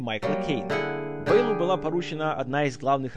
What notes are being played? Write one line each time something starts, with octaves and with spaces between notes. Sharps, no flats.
F#3 G3 A#3
D3 E4 G#4 F#5
D3 G3 G4 G#4